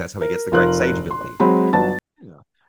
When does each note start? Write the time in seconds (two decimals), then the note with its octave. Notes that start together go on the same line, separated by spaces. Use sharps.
0.21 A#4
0.52 F1 F4 A#4 F#6
1.11 C6
1.40 F#3 G#3 C4 B5
1.73 G1 F#3 B4 A5 A6